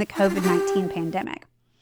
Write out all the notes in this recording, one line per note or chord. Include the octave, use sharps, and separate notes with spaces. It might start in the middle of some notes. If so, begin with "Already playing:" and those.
E4
G4
F4
D4
G4